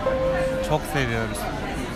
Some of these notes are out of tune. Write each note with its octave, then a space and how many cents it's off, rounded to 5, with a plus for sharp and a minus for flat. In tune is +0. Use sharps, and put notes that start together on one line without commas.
C5 +5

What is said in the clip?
Çok seviyoruz.